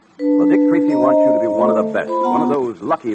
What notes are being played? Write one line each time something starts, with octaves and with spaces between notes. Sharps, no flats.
D4 B4
C5 D#5 A#5
A3
F4 C5 B5
B3 F4 F#5 A#5